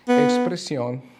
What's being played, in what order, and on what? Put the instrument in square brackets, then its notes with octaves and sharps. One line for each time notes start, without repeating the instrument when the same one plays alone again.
[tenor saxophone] B3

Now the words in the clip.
expresión